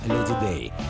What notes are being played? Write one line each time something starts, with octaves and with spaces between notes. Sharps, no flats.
D3 G#3 B3 D4
C4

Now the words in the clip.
«Леди Дэй».